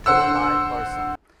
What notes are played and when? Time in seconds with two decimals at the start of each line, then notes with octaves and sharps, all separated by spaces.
0.06 D3 C5 F#5 E6